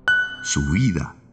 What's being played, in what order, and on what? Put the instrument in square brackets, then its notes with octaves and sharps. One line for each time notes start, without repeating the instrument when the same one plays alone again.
[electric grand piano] F#6